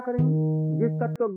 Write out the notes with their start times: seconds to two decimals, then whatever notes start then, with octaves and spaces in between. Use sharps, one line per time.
0.19 D#3